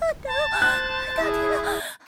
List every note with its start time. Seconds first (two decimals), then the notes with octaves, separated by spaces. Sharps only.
0.27 A5
0.62 C5 F#6
1.18 E4 G#4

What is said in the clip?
到到底了，